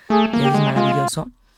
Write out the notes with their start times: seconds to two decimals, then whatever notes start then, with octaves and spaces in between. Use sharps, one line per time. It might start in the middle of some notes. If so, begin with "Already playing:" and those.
0.10 A3 G#4
0.33 A#3
0.44 G4
0.54 G#3
0.76 G#3 F4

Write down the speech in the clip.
y eso es maravilloso.